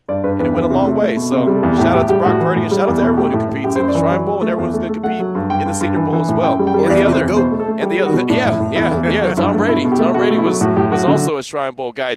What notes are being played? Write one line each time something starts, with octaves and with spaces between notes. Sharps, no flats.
G2 D5
G2 B4
E2 B4
E2
C3
A3
A3
B2
C3
G3
A4
E2
A2 G4
A2 G4
G3 G4
A2 F#4
E3
A2
G3
E2
B2
A3 G4
A2
A2
F#2 G4
F#2 C5
D5
E3
F#3
F#3
A3
E2
A3
A3
A3 F#5
F#3
G2
G2 G5
G2
G2
E3
E3
A2
F#2 G5
G3
G5
G3
E2 D5
C3
C5
E2
B2 C5
A3
A4
A3
G3 G4
G3
F#4
B2
A2 D4
A2
E4
A2
E2 E4
E2
A3
F#3 F#4
G2 E4
A3
B2 E4
B2
G4
A3
B2 F#4
A3
E4
F#3
A2 F#4
A2 G4
F#3 F#4
D3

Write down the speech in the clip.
and it went a long way. So shout out to Brock Purdy and shout out to everyone who competes in the Shrine Bowl and everyone who's going to compete in the Senior Bowl as well. Or and the other the GOAT. and the other, yeah, yeah, yeah. Tom Brady. Tom Brady was was also a Shrine Bowl guy.